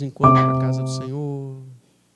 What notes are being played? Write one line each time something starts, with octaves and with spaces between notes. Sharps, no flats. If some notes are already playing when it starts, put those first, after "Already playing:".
C3 D6